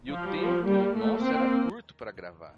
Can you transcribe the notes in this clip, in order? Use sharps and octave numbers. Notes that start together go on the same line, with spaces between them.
F3
G3
F3
G3 A#3
A3
C4